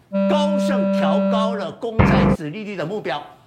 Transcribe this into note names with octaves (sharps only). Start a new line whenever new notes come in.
G3
F1 C2 D3